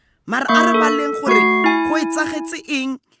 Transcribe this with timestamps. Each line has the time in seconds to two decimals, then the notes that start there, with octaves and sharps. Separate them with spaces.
0.48 A#3 E5 C#6
0.74 A4
1.27 A3 F#4 C#6 C7
1.64 E4 G#5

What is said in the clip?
mara a re baleng gore go etsagetse eng